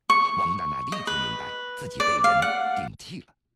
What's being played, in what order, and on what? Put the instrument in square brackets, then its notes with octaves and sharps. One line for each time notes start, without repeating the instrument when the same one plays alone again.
[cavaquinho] C#6
D#5
B4
D5
F5
F#5